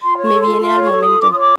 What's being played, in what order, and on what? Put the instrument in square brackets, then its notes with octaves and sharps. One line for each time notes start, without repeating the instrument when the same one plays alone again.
[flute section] F4 C6
C#5
C#6
A4
F4 C6
F4 C6
C#5
C#6
A4
F4 D#6
F4 D6
D#6
C#5 D6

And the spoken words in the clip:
me viene al momento.